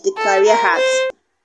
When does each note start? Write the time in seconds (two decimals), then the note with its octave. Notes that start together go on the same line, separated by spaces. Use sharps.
0.17 A4
0.47 A#4
0.76 C5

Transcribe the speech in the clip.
the career has?